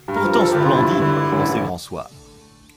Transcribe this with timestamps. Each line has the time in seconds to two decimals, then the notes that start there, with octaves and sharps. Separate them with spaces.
0.08 G2
0.15 A#4
0.24 F3
0.33 A#4
0.39 F3 A4
0.51 G4
0.55 D3 E4
0.63 F4
0.70 G2 E4
0.86 G2
1.02 D3
1.17 D3
1.33 A1